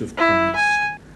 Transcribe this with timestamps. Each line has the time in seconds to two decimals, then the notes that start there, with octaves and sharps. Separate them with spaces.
0.17 E4
0.56 G#5